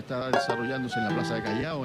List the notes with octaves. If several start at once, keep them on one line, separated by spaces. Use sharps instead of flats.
C#5 F5 G5
A#4
F#5
E3 G4
E4 A4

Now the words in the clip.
está desarrollándose en la Plaza de Callao,